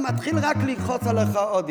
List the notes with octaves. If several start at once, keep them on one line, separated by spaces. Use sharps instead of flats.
A#2
G#2
G#2
F#2
G#2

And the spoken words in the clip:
מתחיל רק ללחוץ עליך עוד